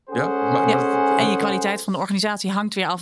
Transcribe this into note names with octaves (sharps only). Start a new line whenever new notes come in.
G#3 C#4 G#4 A4 C5 F#5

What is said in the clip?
Ja, maar, Ja, maar het- het- En je kwaliteit van de organisatie hangt weer af